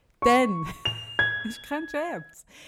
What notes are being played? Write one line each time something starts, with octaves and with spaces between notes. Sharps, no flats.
C#6
F7
G#6